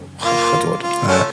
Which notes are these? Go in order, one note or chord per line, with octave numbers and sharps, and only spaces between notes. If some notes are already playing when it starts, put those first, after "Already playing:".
A#3 F4
F4
A3 C#4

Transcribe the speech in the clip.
合合作的。哎。